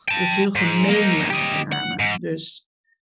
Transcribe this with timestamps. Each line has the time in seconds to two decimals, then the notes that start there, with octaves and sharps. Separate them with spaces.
0.08 G5 A5
0.56 G#2
0.90 A#3 D#4
1.30 G4 D#5
1.72 F#5
1.99 G#2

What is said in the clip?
dat ze heel gemeen waren naar me. Dus